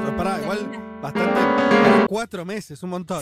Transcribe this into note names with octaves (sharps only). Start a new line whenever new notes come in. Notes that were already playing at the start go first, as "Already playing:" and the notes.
Already playing: G3 A3
G#3 A#3
C4 D4
B3 C#4
B3 C#4
G#3 A#3
G3 A3